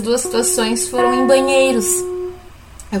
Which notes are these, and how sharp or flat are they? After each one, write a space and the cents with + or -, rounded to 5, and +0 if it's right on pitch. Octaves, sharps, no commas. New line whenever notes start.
F#4 -25
F#4 -40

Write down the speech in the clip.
duas situações foram em banheiros. Eu